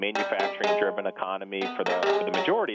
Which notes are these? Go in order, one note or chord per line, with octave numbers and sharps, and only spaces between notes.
G3
G3
G#3
B3
A#3
G3
G#3
F#3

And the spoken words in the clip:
manufacturing-driven economy for the for the majority